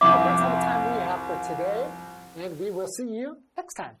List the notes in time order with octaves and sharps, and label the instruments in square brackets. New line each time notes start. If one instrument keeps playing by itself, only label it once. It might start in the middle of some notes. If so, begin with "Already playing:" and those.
[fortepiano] C2 F2 E5 [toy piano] D6